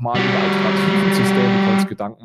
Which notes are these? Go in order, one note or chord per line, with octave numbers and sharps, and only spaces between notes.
G3 F#4